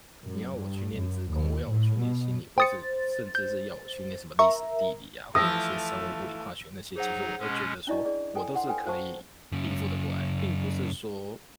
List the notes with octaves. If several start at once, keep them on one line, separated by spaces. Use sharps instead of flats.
F#2
G2
F#2
D#2
A2
B2
C5 G5 D#6 A6 C#7
G6
A#4 E5 A#5 C#6
E3 F3 A3 D#6 E6 A#6
F#3 D#4 G#4 C5 F#5
B2 G#3 C#4
C#4 D4 E4 D5 D#5 C#6
G#4 D5
A4 G5 G#5
F#5 C6
A4 B4 G5 G#5
F#4 C5 F5 A5 C#6
F#2 C#3